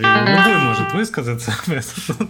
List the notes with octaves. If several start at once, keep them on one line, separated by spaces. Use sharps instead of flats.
G4
G#3
G3
G4
G4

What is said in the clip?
и любой может высказаться,